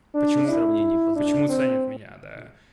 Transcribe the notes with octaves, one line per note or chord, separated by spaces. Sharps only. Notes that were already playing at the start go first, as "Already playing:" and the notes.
D4
E4
D4
C4